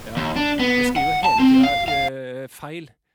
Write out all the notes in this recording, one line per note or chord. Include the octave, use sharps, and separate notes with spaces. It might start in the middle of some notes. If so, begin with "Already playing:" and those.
D#2
D4
B3
F#5
A5
C4
F5
F5